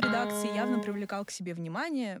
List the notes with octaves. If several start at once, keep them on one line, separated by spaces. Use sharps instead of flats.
G#3 F6